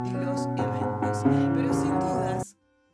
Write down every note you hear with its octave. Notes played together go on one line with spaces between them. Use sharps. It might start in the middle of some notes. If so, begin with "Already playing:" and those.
Already playing: B2
C#4
B2
G#2
G#2
G#2
C#3
E3
D#2
F#3
B1